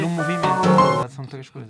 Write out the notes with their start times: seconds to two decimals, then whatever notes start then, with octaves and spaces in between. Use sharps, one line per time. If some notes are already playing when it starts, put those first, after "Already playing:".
0.18 D5 F#5
0.43 F#3 A3 D#4 F#4 C#6
0.63 D#3 F#3 G#3 C4 C#4 A4
0.78 C6